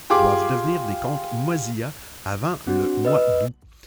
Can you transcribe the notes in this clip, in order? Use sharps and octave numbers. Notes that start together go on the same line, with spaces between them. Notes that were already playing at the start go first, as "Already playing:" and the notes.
F4 G4 G#4 D6
C4 D4 F#4
B4 D#5 E6